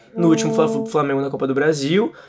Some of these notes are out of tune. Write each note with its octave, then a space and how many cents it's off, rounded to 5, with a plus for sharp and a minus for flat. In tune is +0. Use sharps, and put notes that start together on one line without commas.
A3 +25